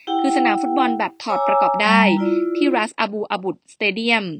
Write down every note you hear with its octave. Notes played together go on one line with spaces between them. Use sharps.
E4 G4 F#5 G5
C#5 G#5 A#5 D6 E6
G3 A5 A#5
E4 F4 D5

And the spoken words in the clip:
คือสนามฟุตบอลแบบถอดประกอบได้ ที่ราสอาบูอาบุด Stadium